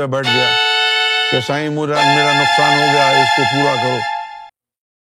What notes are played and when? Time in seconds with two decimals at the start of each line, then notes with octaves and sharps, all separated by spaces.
0.24 A4 F#5
1.97 F5 G#5 A5 A6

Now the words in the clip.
پہ بیٹھ گیا کہ سائیں میرا میرا نقصان ہو گیا، اس کو پورا کرو۔